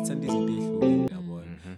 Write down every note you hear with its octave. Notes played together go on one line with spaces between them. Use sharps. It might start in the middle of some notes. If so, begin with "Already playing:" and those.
Already playing: E3 A3 E4
E3 A3 E4 A4
C3 F#3 C4 G4